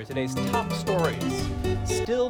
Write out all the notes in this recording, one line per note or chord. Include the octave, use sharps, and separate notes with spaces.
C3
G3 B4 D5
B4
A4 C5
E2
B4 D5
E2 A4 C5
E5
B4 D5
B2
C4 E4
G4
G2 D4 F#4
G2 F#4 A4
F#4 A4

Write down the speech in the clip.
are today's top stories. Still